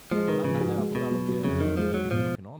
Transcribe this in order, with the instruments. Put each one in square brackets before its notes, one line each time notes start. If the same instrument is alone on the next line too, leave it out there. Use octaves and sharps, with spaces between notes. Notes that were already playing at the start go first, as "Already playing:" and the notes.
[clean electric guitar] F3 [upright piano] G#3
[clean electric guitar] D#3 [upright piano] B4
[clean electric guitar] C#3 [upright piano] F3
[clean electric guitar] A#2
[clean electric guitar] G#2 [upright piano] F#4
[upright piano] G#3
[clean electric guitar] B2 [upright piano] B4
[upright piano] F#3
F#3
[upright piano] F2 [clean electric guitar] C#3
[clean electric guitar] D#3 [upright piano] D#4
[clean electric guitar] F3 [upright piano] G#3
[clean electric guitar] F#3 [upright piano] G#3
[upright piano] B2 [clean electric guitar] F3